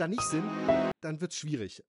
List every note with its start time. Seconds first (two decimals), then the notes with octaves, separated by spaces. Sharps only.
0.18 E3 G#3 C4 D#4 F#4 D#6
0.69 E5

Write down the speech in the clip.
da nicht sind, dann wird's schwierig.